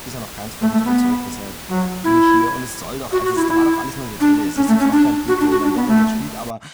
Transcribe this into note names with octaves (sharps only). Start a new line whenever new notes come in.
A3
A3
B3
F#3
E4
F#4
F#4
E4
E4
D4
C#4
A3
C#4
D4
F#4
D4
F#4
D4
B3
A3